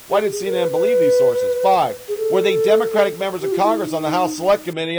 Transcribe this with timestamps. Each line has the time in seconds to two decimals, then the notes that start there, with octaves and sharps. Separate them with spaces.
0.10 G4
0.31 G#4
0.45 A#4
0.53 B4
0.73 B4
2.08 G#4
2.17 A4
3.41 G4
3.52 F4
3.62 E4
3.82 D#4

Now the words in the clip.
why did CNN believe these sources? Five, were they Democratic members of Congress on the House Select Committee